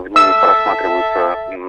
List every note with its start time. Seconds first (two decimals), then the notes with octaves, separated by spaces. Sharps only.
0.16 A4 E5 E6